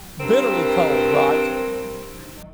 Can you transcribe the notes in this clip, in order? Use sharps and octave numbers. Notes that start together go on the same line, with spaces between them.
G2 C4 A#4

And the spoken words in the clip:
Bitterly cold, right?